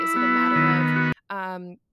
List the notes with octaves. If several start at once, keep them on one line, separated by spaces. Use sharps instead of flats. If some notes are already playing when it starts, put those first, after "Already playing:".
Already playing: E4
B3
D#3
F#4